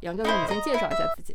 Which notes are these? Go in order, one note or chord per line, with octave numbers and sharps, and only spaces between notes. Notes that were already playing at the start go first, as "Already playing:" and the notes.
D#4 E4 C5
D#5 A#5
E4
E5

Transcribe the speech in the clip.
杨教授，你先介绍一下自己。